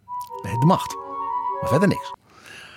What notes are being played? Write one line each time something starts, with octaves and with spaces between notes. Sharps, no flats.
B5
G4 B4 A#5
B5
C#4 G4 A#4 C#5 C#6
B5
C#6
A#5
B5
B5
G4 C#5 C#6
B5
A#5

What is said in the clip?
bij de macht. Maar verder niks.